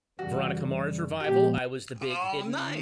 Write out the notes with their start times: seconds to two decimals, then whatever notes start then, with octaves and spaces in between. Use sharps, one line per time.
0.19 F#2 C#3 E3 G3 F#4
1.20 F#4
1.24 A#2 F3 G#3 B3 G4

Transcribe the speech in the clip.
Veronica Mars revival. I was the big Oh, hidden nice.